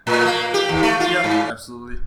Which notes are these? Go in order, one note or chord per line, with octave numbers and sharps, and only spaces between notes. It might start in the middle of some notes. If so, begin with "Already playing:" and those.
A2
A#3
G4
D#2
A3
F4
G#2